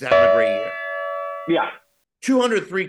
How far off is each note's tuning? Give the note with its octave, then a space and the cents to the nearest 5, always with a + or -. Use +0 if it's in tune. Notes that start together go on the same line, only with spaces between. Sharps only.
C#5 +45 E5 +0